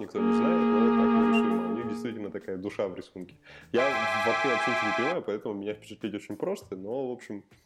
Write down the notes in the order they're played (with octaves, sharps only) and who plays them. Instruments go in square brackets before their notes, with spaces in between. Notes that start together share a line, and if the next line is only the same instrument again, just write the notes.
[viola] A#3 G#4
[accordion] E5 G5 G#5 C6 D6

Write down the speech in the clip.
никто не знает, но вот так мы рисуем, а у них действительно такая душа в рисунке. Я в арте вообще ничего не понимаю, поэтому меня впечатлить очень просто, но, в общем,